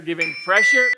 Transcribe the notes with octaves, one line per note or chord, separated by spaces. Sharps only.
D7
B6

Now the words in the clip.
giving pressure.